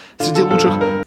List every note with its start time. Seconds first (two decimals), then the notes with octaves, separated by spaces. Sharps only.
0.20 D3 F4
0.35 D3 A4
0.50 F3 A4
0.66 G2
0.81 A#4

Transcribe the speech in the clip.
среди лучших.